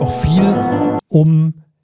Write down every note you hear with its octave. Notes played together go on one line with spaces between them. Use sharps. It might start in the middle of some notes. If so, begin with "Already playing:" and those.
Already playing: B2 A3 B3 E4 G#4
A1 G#2 F3 B3
B3
D4